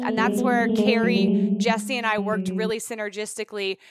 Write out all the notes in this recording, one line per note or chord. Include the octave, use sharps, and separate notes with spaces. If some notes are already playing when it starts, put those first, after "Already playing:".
Already playing: B3
A3
G3
G#3
B3
A#3
A3
G#3
A3
F#3
G3
G#3
G3
F#3
F#3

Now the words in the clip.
And that's where Carrie, Jesse, and I worked really synergistically.